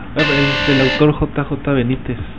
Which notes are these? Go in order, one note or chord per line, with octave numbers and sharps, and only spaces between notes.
D4 C5